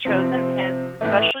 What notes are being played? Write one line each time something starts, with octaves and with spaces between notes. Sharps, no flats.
C3 F3 C4
A2 E3 A3